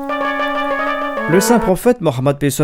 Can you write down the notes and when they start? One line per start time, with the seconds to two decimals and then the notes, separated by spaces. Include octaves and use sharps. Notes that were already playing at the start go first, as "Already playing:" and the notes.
Already playing: C#4
0.09 D5
0.21 C#5
0.25 D5
0.39 D5
0.55 D5
0.71 C#5
0.79 D#5
0.87 D5
1.02 D5
1.16 A3 C#5
1.32 B4
1.48 A#4